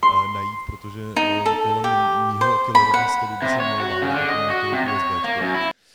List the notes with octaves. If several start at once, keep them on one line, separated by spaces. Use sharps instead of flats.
C6
D#4
A4
G4
C5
B5
F#5
C3
C#5
F#4
C#3
D3
D#5
F#4
C3
C#5
A#3
F#2
E4